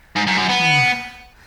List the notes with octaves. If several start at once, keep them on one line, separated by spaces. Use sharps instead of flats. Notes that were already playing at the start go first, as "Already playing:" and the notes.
G#2
F#2
F#2
B3